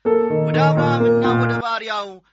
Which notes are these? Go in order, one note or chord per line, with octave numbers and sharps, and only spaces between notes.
A#3 A4
D#3
D#3
A#2
A#3
A#2